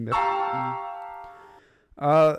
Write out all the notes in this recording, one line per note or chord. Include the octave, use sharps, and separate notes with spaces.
G4 F5 A5 A#5 C#6 E6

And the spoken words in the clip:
mér. Mm. að